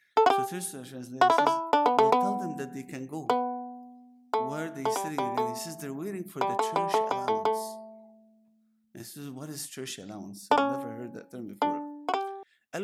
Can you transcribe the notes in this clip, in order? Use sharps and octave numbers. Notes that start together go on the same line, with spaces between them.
A4
F#4
G4
F#4
E4
D4
E4
D4
B3
A3
B3
B3
A3
A3
G3
G3
A3
G3
A3
G3
A3
G3
A3
A3
D4
C#4
D4
F#4
G4